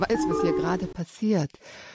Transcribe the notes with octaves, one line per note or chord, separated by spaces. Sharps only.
D#4
F#4
A4
D4
F#4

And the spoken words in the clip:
weiß, was hier gerade passiert.